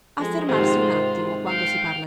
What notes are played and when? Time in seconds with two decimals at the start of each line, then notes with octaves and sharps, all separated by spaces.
0.19 F2 G#3
0.49 G#2 C3 D#3 F4
1.47 F5 G5